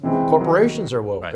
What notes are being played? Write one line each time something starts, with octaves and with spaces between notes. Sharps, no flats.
C3 E3 G#3 C4
D#3 F#3